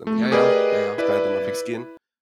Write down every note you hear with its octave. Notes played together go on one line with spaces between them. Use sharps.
A3
G4 G#4 A#4 B4 D5 D#5
E4 B4 D5